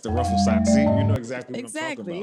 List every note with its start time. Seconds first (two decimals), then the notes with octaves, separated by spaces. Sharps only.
0.08 F2
0.17 F5
0.28 G3
0.47 A3 E5
0.67 A3 D5
0.86 G#2 D#5